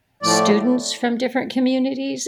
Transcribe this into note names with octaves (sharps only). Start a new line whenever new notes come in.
A2 F3 A3 D5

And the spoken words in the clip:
students from different communities?